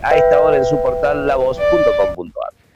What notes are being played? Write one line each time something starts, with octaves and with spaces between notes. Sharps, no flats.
B4 E5 G5
D5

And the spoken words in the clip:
a esta hora en su portal lavoz.com.ar.